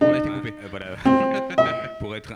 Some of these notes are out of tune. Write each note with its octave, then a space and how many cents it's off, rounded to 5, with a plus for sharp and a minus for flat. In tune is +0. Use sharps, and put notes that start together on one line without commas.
D#4 -40
C4 +20
E5 -45